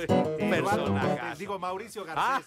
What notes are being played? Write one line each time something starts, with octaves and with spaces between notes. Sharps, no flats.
C#3 F#3 B3 D4
D#3
G#3 B3
C3
F3 A3
G2
D3 F#3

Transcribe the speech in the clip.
Cortés, digo Mauricio Garcés.